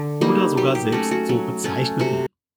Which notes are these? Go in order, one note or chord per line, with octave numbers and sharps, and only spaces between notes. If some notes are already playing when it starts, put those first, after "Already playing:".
Already playing: D3
G3 A#3 D#4
F#3 G4
G4
A3 C#4 F#4
F#4
F#3
A3 C#4
C3 F#4